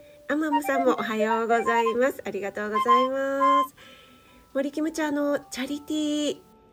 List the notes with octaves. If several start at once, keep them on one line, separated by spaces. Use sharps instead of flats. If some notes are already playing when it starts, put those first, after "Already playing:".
A#5
G5
F5
D#4
F5
D#5
A#5
F5
G5
C6
A#5
C6
C6
C6
C6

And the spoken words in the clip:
アマムさんもおはようございます。ありがとうございます。森キムちゃんのチャリティー